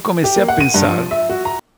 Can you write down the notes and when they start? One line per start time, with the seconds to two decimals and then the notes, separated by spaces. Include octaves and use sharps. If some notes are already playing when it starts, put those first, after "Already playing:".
0.24 G4
0.36 A#3
0.48 F#5
0.60 D#7
0.74 G2
0.87 F3
1.11 E5
1.29 F#4
1.45 A#5